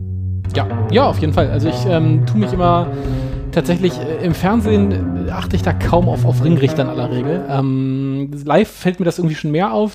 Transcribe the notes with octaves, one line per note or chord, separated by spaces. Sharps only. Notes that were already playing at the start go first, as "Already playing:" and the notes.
Already playing: F#2
F#2
G2
A#2
A2
G#2
G2
F#2
A2
B2
B2
A2
B2
B2
C3
C#3
C3
C#3
C3
A#2
B2
A2
F2
E2
G2
F#2
F2
F2
F2
F#2
A#2
A#2
B2
C3
D#3
D3
C3
C#3